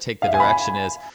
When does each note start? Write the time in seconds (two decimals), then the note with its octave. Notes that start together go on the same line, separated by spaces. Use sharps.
0.22 F5
0.28 E5
0.34 G#5
0.40 B5
0.46 G#5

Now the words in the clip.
take the direction is